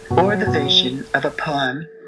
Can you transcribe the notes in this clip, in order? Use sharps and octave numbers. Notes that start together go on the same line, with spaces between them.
B2
F#3
B2
F#3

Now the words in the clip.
or the vision of a poem